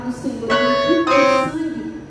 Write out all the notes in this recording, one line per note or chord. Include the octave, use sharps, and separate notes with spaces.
C#5 E5 F#6
C4 C#5 D#6